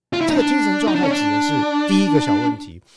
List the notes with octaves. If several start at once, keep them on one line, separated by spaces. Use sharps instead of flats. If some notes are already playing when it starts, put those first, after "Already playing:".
F4
E4
D#4
D4
D#4
D4
C#4
D4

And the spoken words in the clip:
这个精神状态指的是第一个小问题，